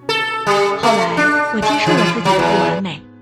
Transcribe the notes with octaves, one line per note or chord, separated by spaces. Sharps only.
A4
G3
A3
D4
G#3
E3
F#3
E2